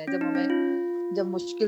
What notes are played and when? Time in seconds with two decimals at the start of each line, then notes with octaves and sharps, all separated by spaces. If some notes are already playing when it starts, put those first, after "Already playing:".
0.08 C#4
0.21 D#4
0.35 C#4
0.50 F4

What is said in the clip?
हैं। जब हमें, जब मुश्किल